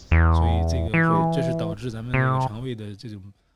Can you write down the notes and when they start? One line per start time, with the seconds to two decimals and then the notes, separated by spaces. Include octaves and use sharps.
0.11 E2
0.94 E3
2.14 C3